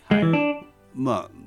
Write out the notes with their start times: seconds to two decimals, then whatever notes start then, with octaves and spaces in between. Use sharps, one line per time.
0.11 G#3
0.22 E3
0.33 D4